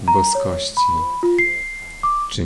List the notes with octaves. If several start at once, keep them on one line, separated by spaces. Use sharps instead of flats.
A#5
C#5
B5
F4
C7
D6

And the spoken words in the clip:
boskości? Czy